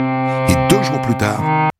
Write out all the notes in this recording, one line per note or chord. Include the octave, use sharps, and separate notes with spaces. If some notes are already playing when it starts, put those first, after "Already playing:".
Already playing: C3 C4
D#3 D#4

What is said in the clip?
et deux jours plus tard,